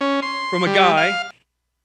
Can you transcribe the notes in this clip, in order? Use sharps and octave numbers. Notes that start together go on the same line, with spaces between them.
C#4
C6
G3
F5